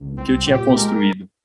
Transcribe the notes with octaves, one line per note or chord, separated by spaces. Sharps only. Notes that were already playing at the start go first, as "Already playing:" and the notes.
Already playing: C#2
C2 C4
A#2 G4
G#3 A#4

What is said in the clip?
o que eu tinha construído,